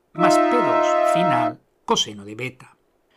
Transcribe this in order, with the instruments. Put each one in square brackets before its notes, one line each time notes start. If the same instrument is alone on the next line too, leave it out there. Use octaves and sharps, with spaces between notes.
[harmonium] D#4 F4 E5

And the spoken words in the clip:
más P2 final coseno de beta.